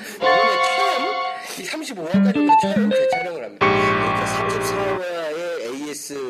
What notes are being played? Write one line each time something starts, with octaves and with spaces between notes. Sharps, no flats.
C5 F5 F#5 C6 C#6 A6
G3
D4
A5
G3
G#3
C5
F#5
A#1 G#2 G4 C#6 C#7